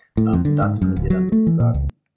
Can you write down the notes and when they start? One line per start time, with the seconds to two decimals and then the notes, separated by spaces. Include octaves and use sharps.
0.17 A2
0.33 F2
0.45 D3
0.62 G#2
0.82 F#2
0.96 D1
1.10 F#3
1.32 A3
1.47 E3
1.60 A#2
1.74 C#2